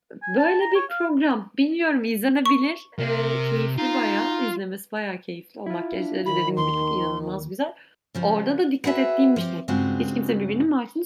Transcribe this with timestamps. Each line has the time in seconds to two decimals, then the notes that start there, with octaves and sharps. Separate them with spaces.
0.23 G#5
0.38 A5
0.61 A#5
0.75 C#5
0.90 F5
2.46 C#6
2.99 C3 A#4
3.78 D#4 F4
5.66 E4 F4
5.96 D4
6.26 D#3 B5
6.57 D#2 C6
8.15 C#3 F3 G3
8.84 F#4 G#4 B4 C#5 E5 F#5
9.36 F3 C4 G4
9.68 G2 C#3 G#3 C4 F4 F#4